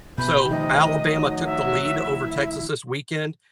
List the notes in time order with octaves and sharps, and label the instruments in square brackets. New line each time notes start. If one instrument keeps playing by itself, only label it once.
[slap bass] B2 [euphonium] E3 [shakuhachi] B5 [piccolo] G6
[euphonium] C3 [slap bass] D#3 F3 A3 [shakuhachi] D#4 [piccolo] D#5
[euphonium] F#3
[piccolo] E5
[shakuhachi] E4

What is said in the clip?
So Alabama took the lead over Texas this weekend.